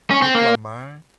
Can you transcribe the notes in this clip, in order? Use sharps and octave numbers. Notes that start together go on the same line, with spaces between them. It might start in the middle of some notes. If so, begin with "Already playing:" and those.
C#4
C4
A#3